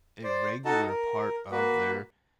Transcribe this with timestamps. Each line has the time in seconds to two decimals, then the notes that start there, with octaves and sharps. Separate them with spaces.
0.24 C5 D5
0.65 D#4 F#4 A4 D#5 A5
0.87 A#4
1.52 A#3 F#4 B4